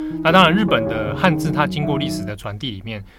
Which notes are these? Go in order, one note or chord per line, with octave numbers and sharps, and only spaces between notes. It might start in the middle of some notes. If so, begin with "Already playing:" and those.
Already playing: D#4
E3
D#2
E3
D#2 C#5
D#2
C#3
D#3
F#2
F#2
D#3 E5
F#2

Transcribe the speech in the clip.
那当然日本的汉字它经过历史的传递里面，